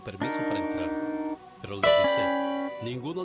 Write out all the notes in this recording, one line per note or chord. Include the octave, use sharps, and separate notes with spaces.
D4 D#4 A#4
B4 D5 E5 B5
C#4 G5